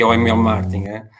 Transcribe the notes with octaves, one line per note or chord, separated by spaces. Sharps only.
F#2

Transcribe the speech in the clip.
ao Emil Martin, é?